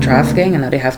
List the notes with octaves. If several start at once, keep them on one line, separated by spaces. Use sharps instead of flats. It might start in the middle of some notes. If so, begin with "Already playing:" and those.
Already playing: D2 C3
A#3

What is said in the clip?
trafficking and now they have